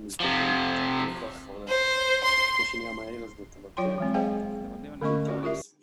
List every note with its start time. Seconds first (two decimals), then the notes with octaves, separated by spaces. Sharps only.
0.20 C3 F3
1.68 C5
2.24 C6
3.77 F#3 F4 C#5 G5 C6
3.98 E3 G#3 C4
4.14 G#4 C5 D#5 F5 G5 G#5
5.01 D3 A3 C#4 D#5 C#6
5.27 F4 F#4 D5
5.43 F4 G4 A#4 E5